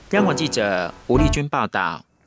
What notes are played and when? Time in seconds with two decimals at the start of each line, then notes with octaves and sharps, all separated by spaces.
0.15 F#2 B2 E3
1.14 E1 C#2 D3 A3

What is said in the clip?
央广记者吴丽君报道。